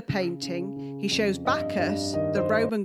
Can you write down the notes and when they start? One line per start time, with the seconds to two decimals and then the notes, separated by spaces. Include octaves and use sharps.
0.08 C#3
0.42 C#3
0.76 C#3
1.11 F2
1.45 G2 D#5
1.79 G2
2.13 D#3 D#5
2.36 C5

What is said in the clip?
painting, he shows Bacchus, the Roman